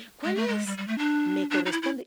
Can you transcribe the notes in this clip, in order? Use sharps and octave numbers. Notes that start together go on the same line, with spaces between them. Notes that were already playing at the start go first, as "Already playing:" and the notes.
G#3
A3
G#3
G3
G3
A3
D4
D4
D#4
E4
E4